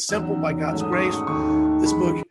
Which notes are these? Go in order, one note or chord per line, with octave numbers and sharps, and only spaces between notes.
E2 D#3 F#3 C#4 E6
G#2 D#3 F#3 A3 C#4 E6
D#6
C#6
D#6
D#2 D#3 A3 D#4 C#6
F#2 E3 G#3 B5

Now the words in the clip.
Simple by God's Grace. This book